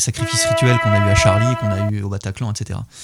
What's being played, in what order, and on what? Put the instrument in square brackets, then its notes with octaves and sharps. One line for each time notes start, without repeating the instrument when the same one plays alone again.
[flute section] E4 E5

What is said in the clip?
sacrifices rituels qu'on a eu à Charlie, qu'on a eu au Bataclan, etc.,